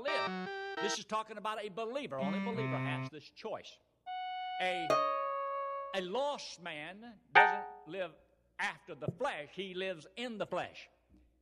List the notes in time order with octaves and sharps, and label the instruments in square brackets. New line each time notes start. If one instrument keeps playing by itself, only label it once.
[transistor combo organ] G4 D5 E5 A#5 D6
F#3
G4
E4 A#4 G5
[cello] G3
C3
[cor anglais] F#5
[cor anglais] C#5 [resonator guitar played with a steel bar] D#5
[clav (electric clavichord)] G#4 F#5 G5 A5 A#5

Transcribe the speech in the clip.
live. This is talking about a believer. Only a believer has this choice. A, a lost man doesn't live after the flesh, he lives in the flesh.